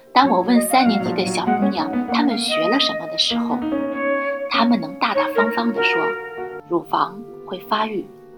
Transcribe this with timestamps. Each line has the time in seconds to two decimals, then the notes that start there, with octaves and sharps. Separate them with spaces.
0.24 F#3 C#5
0.55 D#5
0.70 F5
0.78 F#5
0.86 F#3 F5
1.00 F#3
1.06 F3
1.26 F#3
1.46 G#3 F#5
1.62 C#4
1.77 D#4
1.93 B3
2.08 A#3 F#5
2.29 F5
2.49 D#5
3.30 A#3
3.51 B3
3.62 D#4
3.72 C#4
3.92 C#5
4.54 C#4
5.15 D#4 C#5
5.36 A#4
5.57 F4
5.76 F#4 A#4
6.37 F#4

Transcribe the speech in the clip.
当我问三年级的小姑娘她们学了什么的时候，她们能大大方方地说：“乳房会发育，